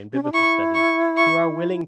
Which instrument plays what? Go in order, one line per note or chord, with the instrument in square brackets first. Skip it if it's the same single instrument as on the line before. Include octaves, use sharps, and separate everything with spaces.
[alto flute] C#4
D4
[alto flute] E4 [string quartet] C#6
[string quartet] C#6
C#6